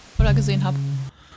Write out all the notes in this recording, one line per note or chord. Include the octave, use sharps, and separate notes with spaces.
C#3